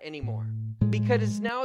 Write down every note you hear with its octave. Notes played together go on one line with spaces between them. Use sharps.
A2
A2 G#3